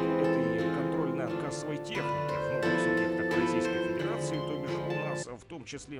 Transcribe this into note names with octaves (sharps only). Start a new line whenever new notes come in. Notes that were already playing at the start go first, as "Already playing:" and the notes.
Already playing: E3 G#3 C4 F4 G#4
A4
E3 G#3 C4 F4
D3 A3 D4 F4
D3 A3 D4 F4 B4
C5
F3 B3 E4 A4
A4
F3 B3 E4 A4
C5
D3 F3 G#3 B5
C6
D3 F3 G#3 B5
A5